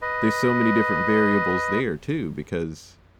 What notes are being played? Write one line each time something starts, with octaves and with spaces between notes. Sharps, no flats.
B4 D#5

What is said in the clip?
there's so many different variables there too. Because